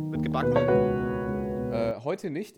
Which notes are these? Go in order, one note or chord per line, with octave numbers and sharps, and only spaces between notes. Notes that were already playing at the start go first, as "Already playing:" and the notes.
Already playing: D#3 F#3 B3
D#2
B2 B4
C#5
C#2 F#4 B4
B3
C#2
B2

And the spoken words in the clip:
Wird gebacken? Äh, heute nicht.